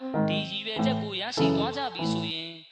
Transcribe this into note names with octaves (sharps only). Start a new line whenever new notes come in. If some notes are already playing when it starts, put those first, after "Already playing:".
Already playing: C4 C5
G#2 D#3
A2 E3
F#2 C#3 E3 A4
E3
A2